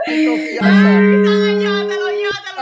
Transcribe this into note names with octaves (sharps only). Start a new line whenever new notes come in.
D#4 C7
G3 G#3 G6 B6